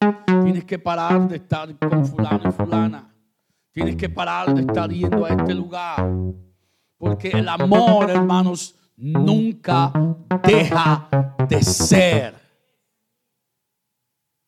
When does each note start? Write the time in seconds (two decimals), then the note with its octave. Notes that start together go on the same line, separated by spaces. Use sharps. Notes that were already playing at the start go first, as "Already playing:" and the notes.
0.02 G#3
0.28 F#3
1.10 F#3
1.82 D#3
1.92 D#3
2.00 C#3
2.18 A2
2.31 G#2
2.45 F#2
2.59 G#2
2.72 A2
3.80 E2
4.47 C#3
4.57 C3
4.68 A2
4.79 G#2
4.89 F#2
5.03 F#2
5.12 A2
5.17 G#2
5.30 F#2
5.38 E2
5.46 F#2
5.98 F#2
7.06 G#2
7.33 A2
7.60 C#3
7.74 F#3
7.87 F#3
8.01 G#3
8.15 F#3
9.15 C#3
9.23 D#3
9.71 C3
9.77 C#3
9.95 D#3
10.04 E3
10.31 F#3
10.44 F#3
10.53 D#3
10.59 E3
10.71 E3
10.86 D#3
11.13 C#3
11.39 C3
11.53 G#2
11.67 F#2
11.80 E2
11.94 F#2
12.12 A2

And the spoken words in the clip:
Tienes que parar de estar con fulano y fulana. Tienes que parar de estar yendo a este lugar. Porque el amor, hermanos, nunca deja de ser.